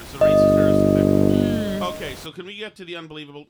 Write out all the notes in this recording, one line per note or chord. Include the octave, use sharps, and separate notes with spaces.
G1 D#5